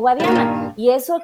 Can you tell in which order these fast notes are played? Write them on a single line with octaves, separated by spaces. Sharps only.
G3 D#3 A#3 A#2 G2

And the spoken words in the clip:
Guadiana. Y eso